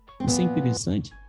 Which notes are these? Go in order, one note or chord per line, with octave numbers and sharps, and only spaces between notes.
C4
A#2 F3 B3